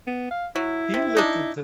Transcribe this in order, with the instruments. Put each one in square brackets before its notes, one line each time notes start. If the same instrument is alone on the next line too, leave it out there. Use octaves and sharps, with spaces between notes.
[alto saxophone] B3
F5
[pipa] F#3 [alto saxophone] E4
[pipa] C3
D4 D#4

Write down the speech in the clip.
He listened to